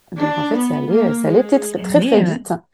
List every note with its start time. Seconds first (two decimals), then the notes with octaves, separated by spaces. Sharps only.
0.18 D4
0.55 B3
0.93 A#3
1.30 G#3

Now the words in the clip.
Donc en fait, c'est allé, c'est allé très très très euh, vite.